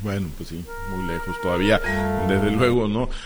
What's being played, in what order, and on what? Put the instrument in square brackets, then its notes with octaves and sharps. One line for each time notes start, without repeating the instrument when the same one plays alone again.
[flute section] A#4
[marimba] F2 G3 [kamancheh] A3 F5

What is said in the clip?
Bueno, pues sí, muy lejos todavía, desde luego, ¿no?